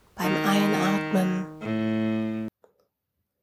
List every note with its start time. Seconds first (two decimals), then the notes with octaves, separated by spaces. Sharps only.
0.23 D#3
1.62 A2